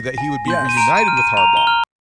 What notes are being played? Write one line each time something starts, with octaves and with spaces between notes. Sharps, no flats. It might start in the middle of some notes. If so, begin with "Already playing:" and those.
Already playing: A#6
G#5
C6 G6
D#7
A#5 D7
D#7
F6
D#7
A#5 F7
G7
F6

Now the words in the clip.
that he would be Yes. reunited with Harbaugh.